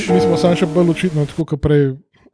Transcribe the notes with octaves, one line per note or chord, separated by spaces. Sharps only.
G#3 D4 E4 A#4 D#5 F#5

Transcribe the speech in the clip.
Mi, mi smo samo še bolj očitno, tako kot prej,